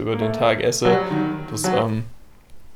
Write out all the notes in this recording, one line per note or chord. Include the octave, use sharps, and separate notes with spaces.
A#3
A3
F#3
G3
D#3
F#3